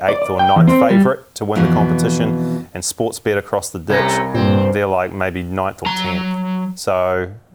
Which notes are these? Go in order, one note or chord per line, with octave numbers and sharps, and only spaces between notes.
D5
D5
G5
E2
C4
G3
F2 B2 E3 B3
C2 C3 A3 C#4 G#6 A#6
G2 A#2 C4
F#3 A#5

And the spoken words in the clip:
eighth or ninth favourite to win the competition, and Sportsbet across the ditch, they're like maybe ninth or tenth. So